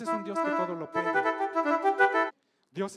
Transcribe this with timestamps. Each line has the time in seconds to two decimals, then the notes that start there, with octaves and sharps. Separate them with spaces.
0.06 E4
0.35 E4
0.44 D4
0.51 E4
0.94 E4 A4
1.04 E4 A4
1.14 G4 B4
1.24 E4 A4
1.39 G4
1.55 E4
1.65 D4
1.70 E4
1.84 G4
1.99 G4 B4
2.14 E4 A4